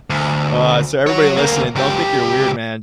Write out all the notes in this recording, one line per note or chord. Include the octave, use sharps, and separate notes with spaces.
D2
F#4 C#5
D2 A#3
C#2 G4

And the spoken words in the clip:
uh, so everybody listening, don't think you're weird, man.